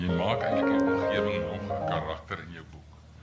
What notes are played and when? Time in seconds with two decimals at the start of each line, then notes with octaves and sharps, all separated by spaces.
0.08 G#3 A#4 C#5
0.30 G#3 C#5 F5
0.41 D#5 G5
0.51 C#4 C5 D#5
0.62 A#4 C#5
0.73 G2 C5
0.87 A#4
0.95 G2
1.02 C5 D#5
1.16 G#3
1.37 G2
1.59 G2
1.69 C#5 F5
1.80 D#3 D#5 G5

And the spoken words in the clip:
jy maak eintlik die omgewing nog 'n karakter in jou boek.